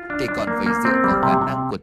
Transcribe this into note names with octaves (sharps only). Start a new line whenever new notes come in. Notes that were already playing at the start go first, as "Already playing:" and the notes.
Already playing: F4
D4
D4
A#3
A#3
C4
G3
C3
C3